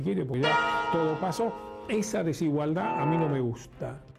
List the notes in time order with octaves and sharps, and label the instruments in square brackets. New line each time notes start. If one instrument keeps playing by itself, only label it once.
[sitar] G#2 A3 A#4
[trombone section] E2 B2 [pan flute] A5